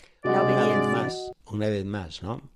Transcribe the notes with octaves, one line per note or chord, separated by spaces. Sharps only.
C3 G#3 D4 F#4 D5 D#5 F#5